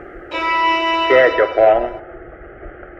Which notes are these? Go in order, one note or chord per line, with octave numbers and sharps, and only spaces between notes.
E4